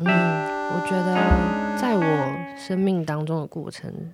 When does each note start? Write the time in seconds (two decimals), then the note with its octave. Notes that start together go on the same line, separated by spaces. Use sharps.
0.06 D4 G4 E5
1.15 G#3 C#4 D#4
2.02 C#4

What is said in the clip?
嗯，我觉得在我生命当中的过程，